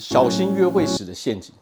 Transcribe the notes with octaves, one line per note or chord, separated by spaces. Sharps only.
A2 F#3 C#4 F#4
A2 F#3 C#4 F#4